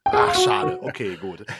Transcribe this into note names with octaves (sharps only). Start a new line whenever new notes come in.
G5
G#4
C6
F5
F#4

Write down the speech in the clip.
Ach, schade. Okay, gut.